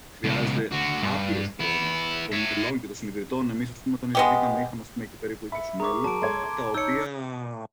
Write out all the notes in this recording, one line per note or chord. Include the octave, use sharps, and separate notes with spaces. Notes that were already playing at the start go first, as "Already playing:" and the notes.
C#2 B2
D3 F#4
G2
B3 E4
C#5 E5
G#3 B3 G4
E5 B5 C#7
G#4 A#4 A#5 C#6 D6
F#3 A5 D7
G#3 A4 C#5 C6 G#6
D6
D#4 C#5 E6 G6 C#7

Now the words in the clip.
χρειάζεται άπειρος χρόνος των μελών και των συνειδητών. Εμείς, ας πούμε, όταν ιδρυθήκαμε, είχαμε ας πούμε, εκεί περίπου 20 μέλη, τα οποία